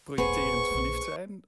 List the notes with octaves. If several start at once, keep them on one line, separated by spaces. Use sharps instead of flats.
D#1 A1 B3 G#4 C5 C#6
A#1 A#3